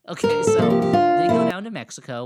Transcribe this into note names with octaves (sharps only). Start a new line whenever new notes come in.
D2 A#4
A4
C3 F3 A#3 A4
G4
G4
D2 F4
C3 F3 A#3 E4